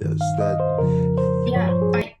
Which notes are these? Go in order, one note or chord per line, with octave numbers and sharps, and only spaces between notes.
G2 D#3
F5
D#5
C5
F2 C#3 F3 A#4
C5
G2 F3 C#5
C5
G#4